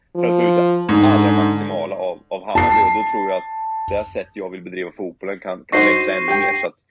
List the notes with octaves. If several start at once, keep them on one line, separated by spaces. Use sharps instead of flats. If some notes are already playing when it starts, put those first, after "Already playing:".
F3
G#2 D3
A5 C7
D#4 F#4 C5 C#6 A#6 C7
G4 G5